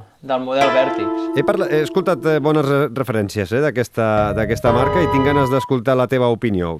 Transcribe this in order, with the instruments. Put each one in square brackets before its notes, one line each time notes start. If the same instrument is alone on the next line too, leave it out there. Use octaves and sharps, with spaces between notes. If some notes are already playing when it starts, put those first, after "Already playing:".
[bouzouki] E4 F4 A4 E5
[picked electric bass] F#1 C#2 [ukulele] D#5
[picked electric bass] G1 E2 C4 [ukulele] G4 A#4 D5 [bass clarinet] G#4 [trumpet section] B5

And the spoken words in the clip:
del model Vertix. He, parla... he escoltat eh, bones referències eh, d'aquesta marca i tinc ganes d'escoltar la teva opinió.